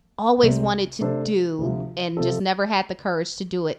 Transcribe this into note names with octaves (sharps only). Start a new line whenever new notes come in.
C2 C3 G3 C4
C3 A3 D4 A4 C5
D2 C3 F3
C3 F3 C4 A4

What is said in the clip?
always wanted to do and just never had the courage to do it.